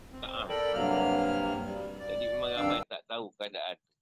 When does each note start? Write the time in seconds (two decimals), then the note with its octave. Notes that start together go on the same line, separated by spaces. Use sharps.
0.12 C4
0.49 A4 A#4 D5 G5 B5
0.74 G2 C3 F#3 A#3 F6
1.64 G3
1.99 D5
2.56 G2 D#3 D4 F5 G5 E6